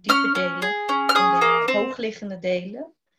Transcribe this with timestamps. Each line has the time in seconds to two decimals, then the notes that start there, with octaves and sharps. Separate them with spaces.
0.09 C#4 F6
0.35 C#4
0.62 G#4
0.89 C#4
1.09 F6
1.15 G#4 D#6
1.41 A#3
1.68 C4